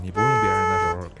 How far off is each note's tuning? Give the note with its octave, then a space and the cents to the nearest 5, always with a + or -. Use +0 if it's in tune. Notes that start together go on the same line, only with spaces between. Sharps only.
A4 -25